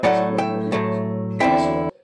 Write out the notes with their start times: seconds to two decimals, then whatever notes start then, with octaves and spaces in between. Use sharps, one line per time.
0.03 A2 F#3 A3 D5 F#5
0.38 E5 G5
0.72 A2 F#3 A3
1.40 E2 D3 A3 C4 E4 E5 G5